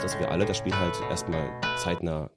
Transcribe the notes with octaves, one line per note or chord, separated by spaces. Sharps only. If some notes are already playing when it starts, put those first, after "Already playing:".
Already playing: C#3 G#3 C#4
A2
A2
A3 B4
B2
B2
A3 B4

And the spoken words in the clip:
dass wir alle das Spiel halt erstmal zeitnah